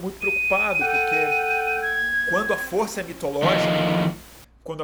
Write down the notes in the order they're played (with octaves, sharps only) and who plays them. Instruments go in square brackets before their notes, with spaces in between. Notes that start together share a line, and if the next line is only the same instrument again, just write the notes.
[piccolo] D#7
[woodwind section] A4 F#5 G5
[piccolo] G#6
[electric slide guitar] A2 D#3 F3 A3 A#3 D#5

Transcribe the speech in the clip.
muito preocupado, porque quando a força é mitológica, quando